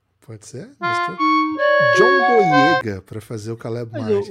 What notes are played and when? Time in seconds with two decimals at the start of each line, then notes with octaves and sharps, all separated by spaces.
0.82 F4
1.19 D#4 C#6
1.58 C#5 D5
1.95 F#4
2.20 F#5
2.52 C5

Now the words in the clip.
Pode ser? Gostou? John Boyega pra fazer o Caleb Mas Martin.